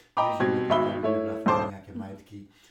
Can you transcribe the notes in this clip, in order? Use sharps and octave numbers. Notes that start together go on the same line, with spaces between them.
D#5 G5 A#5 B5 D6
B2 G3 C4 G#6
G#1 B2 E5 B5 G7
A3 E4 C#5
D#1 D#2 C5 A5 D6